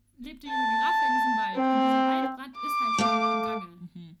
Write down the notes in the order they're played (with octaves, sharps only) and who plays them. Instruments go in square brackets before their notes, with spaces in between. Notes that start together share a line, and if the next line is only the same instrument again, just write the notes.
[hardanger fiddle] A5
C4
[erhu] D6
[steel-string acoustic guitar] A3 F5